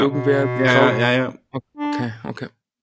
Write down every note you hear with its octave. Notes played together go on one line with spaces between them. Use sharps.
B2
D4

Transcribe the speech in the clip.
irgendwer. Ja, ja, ja, ja. Okay, okay.